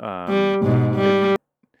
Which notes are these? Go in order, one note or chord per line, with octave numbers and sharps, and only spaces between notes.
G3
G#2 B2
G3